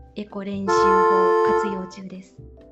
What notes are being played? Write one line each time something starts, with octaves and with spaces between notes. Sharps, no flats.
F4 A4